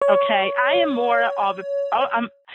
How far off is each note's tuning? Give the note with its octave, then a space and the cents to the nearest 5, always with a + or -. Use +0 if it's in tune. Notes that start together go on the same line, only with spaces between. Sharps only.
C#5 +20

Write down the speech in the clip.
Okay, I am more of a oh, I'm